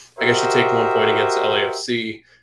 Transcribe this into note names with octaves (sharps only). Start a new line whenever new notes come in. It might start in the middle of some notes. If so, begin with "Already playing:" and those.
F#4 G4 A#4 C5 D#5 E5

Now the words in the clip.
I guess you take one point against LAFC,